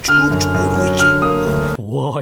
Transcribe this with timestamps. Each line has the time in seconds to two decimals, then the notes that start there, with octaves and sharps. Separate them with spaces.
0.08 D3 F6
0.31 F#2
0.54 F#2
0.76 F#3
0.99 D3 F6
1.22 A#3 D#6
1.45 D2